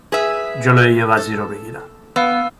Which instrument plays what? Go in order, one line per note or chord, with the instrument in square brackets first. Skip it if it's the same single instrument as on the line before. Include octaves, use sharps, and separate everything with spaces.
[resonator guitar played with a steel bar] G#4 B4 E5
A4
[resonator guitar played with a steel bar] B3 [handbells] F5 E6